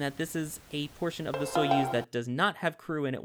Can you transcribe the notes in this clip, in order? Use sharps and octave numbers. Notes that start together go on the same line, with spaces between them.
C5
F4
G5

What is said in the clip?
that this is a portion of the Soyuz that does not have crew in it